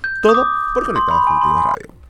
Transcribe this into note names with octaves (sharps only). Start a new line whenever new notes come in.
G6
D#6
D6
C6
B5
G#5
C6
G#5